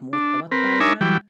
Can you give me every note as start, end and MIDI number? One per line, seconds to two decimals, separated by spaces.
0.13 0.40 62
0.52 0.80 60
0.52 0.80 70
0.52 0.80 71
0.80 0.93 62
0.80 0.93 63
0.80 0.93 70
0.80 0.93 73
0.80 0.93 76
0.80 0.93 80
1.01 1.17 52
1.01 1.17 54
1.01 1.17 55
1.01 1.17 79